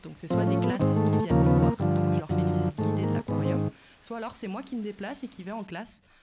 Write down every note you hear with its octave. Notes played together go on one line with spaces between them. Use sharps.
A2 F3 C4
C#4
B3
G#2 D#3 C4
A3
A3
D#2 C#3 F3 A#3
B3
A#3
G2 D3 F3
F#2 D3 F3
G#2 D#3 A3
A#3
G#2 D#3 B3
C4